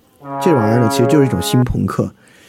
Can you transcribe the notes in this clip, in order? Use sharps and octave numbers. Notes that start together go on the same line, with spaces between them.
C#3
G#3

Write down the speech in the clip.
这玩意儿呢，其实就是一种新朋克。